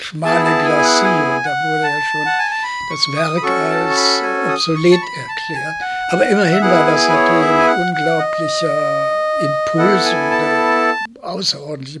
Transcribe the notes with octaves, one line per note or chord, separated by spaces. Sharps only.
B3 E4 G#4 A5
A5
G#5
F#5
G#5
F#5
A5
F#5
G#5
A5
B5
C#6
D#6
B5
C#4 F#4 A4 C#6
A5
C#6
B5
G#5
D#6
C#6
A5
B5
A5
G#5
F#5
E5
B3 E4 G#4 F#5
G#5
B4
C#5
E5
G#5
F#5
F#5
D#5
B3 E4 A4 F#5
G#5
A5